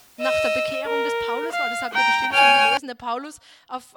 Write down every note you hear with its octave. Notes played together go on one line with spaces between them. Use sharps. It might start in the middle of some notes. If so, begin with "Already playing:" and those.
D#5 E6
A#4
F5
G5 A#5
C#5 G5 G#5 F6